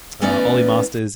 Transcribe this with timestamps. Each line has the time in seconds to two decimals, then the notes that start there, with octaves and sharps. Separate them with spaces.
0.21 E3 A3 B3 C#4 D#4 D5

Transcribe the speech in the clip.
Uh, Ollie Masters